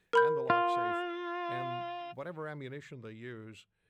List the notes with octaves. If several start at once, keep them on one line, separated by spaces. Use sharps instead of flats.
A#4 B5 G6
F4